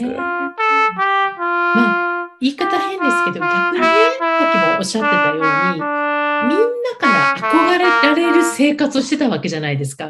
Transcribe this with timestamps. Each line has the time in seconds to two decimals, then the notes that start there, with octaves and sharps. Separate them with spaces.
0.18 F4
0.59 A4
0.98 G4
1.39 F4
2.60 G4
3.00 F4
3.41 F4
3.80 E4
4.21 E4
5.01 D4
5.41 C#4
5.81 D4
7.03 C#4
7.43 A3
7.83 A#3
8.23 A#3